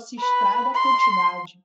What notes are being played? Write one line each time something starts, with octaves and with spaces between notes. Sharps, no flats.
B4
C6